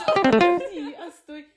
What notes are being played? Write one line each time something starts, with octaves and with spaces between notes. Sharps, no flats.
D#5
G4
C4
A3
F4